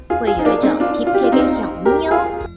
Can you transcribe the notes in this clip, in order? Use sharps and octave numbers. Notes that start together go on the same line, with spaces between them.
F4 G#4
F4 G#4
D#4
A#3 D4
C4 D#4
D4 F4
F4
G4
D4 F4
C4 D#4
G4 A#4
F4 G#4